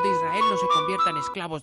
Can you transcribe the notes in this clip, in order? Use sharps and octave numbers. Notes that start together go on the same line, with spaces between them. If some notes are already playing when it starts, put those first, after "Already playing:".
Already playing: B4
C#6
D6
E6